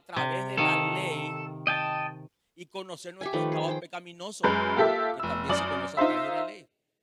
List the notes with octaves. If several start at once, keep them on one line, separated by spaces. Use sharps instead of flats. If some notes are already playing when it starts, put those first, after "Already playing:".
C3
D#3 A4 F5
D#5 G5 A5
G4 E5 G#5
D#3 F3 A3 B4
G#4
C5 G5
F#2 G#3 B4 A#5 F#6 G6
A#3 F4 G4 A4 E5
F1 E6
F#2 D5 D#6 F#7
D#4 F4 C5 E5